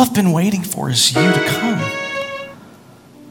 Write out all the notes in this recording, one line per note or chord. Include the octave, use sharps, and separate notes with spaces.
D#4 E4 F#4 G#4 A#4 F#5
C#5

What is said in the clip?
I've been waiting for is you to come.